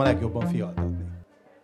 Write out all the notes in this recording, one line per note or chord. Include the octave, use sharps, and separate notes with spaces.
F2 D4
F3
F2